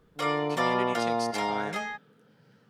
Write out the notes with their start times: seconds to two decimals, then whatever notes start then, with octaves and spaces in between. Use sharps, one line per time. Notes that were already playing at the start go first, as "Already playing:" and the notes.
0.18 D3 F4 A#4 D5 F5
0.56 B2 F4 A#4 D5 F5
0.95 A#2 F4 A#4 F5
1.34 G#2 F4 A#4 F5
1.73 G#4 D#5 G#5